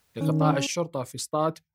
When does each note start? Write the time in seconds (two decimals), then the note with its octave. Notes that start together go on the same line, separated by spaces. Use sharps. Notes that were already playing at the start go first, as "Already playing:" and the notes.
0.20 D#3 C#4
0.41 C#4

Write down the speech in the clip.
لقطاع الشرطة في سطات